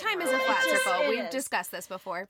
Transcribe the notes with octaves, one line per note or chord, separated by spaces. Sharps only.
C5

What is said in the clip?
time is a flat circle. We've discussed this before.